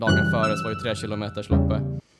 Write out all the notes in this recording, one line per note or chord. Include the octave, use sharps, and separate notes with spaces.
F#2 C#3 E3 G3 F#6
E6
E2 C#3 G3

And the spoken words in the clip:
Dagen före så var det 3 km loppet.